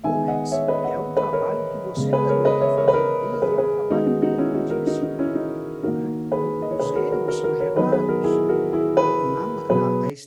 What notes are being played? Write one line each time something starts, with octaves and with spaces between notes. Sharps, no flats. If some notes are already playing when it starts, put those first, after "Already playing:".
D#3 G#3 B3 E5 G#5
D#5 F#5
C#5 E5
B4 D#5
D#5 F#5
B4 D#5
A#4 C#5
C#3 G#3 B3
G#4 B4
A#4 C#5
B4 D#5
C#5 E5
A#4 C#5
B4
A#4 C#5
A#4
G#4 B4
G#4 B4
D#3 G#3 B3 D#4 F#4
D#4 F#4
D#4 F#4
C#4 E4
D#4 F#4
F#4 A#4
D#4 F#4
D#4
C#4 E4
D#4 F#4
D#3 A#3 F#4 A#4
G#4 B4
D#5
C#5
G#4 B4
F#4 A#4
F#4 A#4
F#4 A#4
F#4 A#4
A#4 C#5
D#3 F#3 B3 B4 D#5
G#4 B4
F#4 A#4
E4 G#4
F#4 A#4
E4 G#4
G#4 B4
B2 F#3 B3 G#4 B4